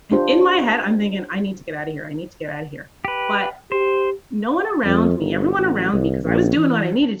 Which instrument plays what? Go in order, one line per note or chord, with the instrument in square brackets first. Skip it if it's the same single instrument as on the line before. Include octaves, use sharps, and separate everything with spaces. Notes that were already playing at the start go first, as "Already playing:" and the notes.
[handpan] D4 F4 G4 C5
[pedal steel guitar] G4 B4
[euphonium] G4 [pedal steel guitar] C5
[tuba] F2
G1
A1
C2
A#1
E3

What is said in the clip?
and in my head, I'm thinking, "I need to get out of here. I need to get out of here." But no one around me, everyone around me, because I was doing what I needed